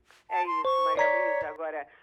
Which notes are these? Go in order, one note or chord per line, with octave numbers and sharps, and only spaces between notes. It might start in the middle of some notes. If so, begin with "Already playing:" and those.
A5
C6
C5 C#6
C#5 D5 A#5 B6